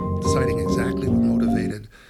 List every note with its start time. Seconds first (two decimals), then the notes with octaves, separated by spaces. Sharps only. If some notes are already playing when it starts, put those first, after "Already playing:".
Already playing: F#1 F2 C3 D#3 C6
0.25 F1 D#2 D#3 A#3 C#4 C6
0.66 C2 C3 F#3 C#4 C6
1.07 A#1 A#2 F3
1.48 C#3 F#3 F5